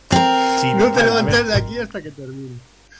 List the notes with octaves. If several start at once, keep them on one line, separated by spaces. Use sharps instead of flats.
C4 A#4